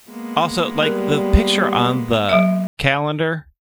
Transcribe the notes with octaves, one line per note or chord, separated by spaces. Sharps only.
G#3 A#3 B3
G3 A#4
F#3 E5